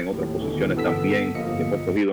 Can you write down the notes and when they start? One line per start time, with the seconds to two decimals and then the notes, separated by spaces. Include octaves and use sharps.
0.12 D#2 A2
0.40 B2 D3 E3
0.75 G1 G2 B3 A4 E6 B6
1.34 G1 F3 A#3 D#5 C#7